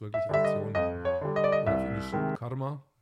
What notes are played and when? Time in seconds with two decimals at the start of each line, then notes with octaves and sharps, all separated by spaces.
0.14 E5
0.29 D3 G3 E5
0.44 D#5
0.75 F2 D#5
1.05 C#5
1.21 D3 G3
1.36 D#5
1.44 D5
1.52 D#5
1.66 C2 E5
2.12 C3 D#3 G#3